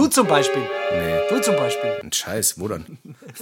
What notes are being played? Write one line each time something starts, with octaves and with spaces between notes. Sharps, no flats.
G4 G#4 C#5
G#4 D5 F5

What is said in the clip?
du zum Beispiel. Nee. Du zum Beispiel. Ein Scheiß, wo dann?